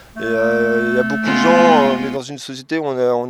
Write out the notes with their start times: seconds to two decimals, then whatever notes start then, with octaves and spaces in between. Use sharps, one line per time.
0.16 A3
1.23 G#3 B3 F4